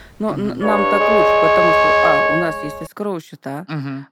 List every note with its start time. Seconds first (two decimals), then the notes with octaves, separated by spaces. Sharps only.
0.63 G2 C#5
1.00 G#3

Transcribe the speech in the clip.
ну, н- Мгм. нам так лучше, потому что, а, у нас есть escrow счета, Мгм.